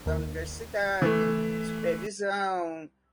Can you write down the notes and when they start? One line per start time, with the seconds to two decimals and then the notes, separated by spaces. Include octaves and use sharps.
0.06 D#2 D#3
1.02 E3 A3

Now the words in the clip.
da universidade, supervisão,